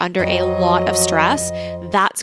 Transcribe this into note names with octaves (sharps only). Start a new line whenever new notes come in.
F2 F#3 D#5